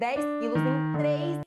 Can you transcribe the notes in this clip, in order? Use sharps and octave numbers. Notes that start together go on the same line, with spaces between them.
D4
D#3
D3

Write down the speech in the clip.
10 quilos em 3